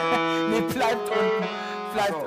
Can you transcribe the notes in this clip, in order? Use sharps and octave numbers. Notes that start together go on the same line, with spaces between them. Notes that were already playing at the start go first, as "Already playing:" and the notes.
Already playing: E3
F#3 G#3
G3 A3
F#3 G#3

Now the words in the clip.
Nee, bleibt unten. Bleibt so.